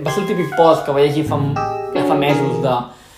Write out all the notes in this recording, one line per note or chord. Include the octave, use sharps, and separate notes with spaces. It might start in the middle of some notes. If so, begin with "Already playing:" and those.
G4 C6 G#6
F5 F#5
A1 A2 C3
G4 G#4 D#5 E6
D3 F#3 C#4 D4
D3 E3 G#4 A#4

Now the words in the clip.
va ser el típic post que vaig llegir fa, ja fa mesos de